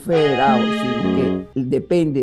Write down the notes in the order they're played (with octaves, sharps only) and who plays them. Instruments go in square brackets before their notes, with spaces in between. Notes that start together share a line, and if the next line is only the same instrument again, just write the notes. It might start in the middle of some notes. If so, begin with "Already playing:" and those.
[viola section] G#4 D#5 [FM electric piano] F#5
[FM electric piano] A3
[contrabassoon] F#2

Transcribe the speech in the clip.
federado, sino que depende